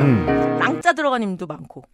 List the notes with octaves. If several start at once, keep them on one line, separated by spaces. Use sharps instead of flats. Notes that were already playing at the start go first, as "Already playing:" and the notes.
Already playing: B2 D#3
C#4 G#4 D#5 F#5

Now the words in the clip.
음, 랑자 들어간 이름도 많고.